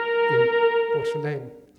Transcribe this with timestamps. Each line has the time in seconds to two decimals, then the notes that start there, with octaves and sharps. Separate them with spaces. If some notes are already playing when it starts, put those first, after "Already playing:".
Already playing: A#4